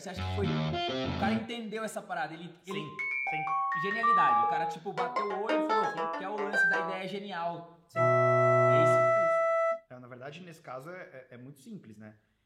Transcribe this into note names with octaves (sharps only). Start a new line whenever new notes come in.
F#2
D#2
F4
C4 G4
F2 C#3
A2
C6
C#7
D7
G5
C#6
A#6
A#6
D6
G#5
A#4
B3
C6
G#3
D#4
A4
G#5
E3
D4
D3
G5
E3
B2 E5